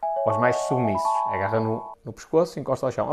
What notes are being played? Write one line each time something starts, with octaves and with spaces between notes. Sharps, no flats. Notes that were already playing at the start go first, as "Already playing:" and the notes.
E5 G#5
C#5 E5
A5 C#6
D#5 F#5
F#5 A5
E5 G#5
G#5 B5
A5 C#6
G#5 B5